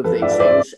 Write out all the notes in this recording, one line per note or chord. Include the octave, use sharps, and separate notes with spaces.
F3 A4 B4
G#2 D5 E5
C5 D5